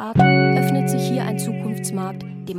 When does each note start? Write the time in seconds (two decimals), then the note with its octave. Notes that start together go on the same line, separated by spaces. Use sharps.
0.15 C#3 F#3 F#5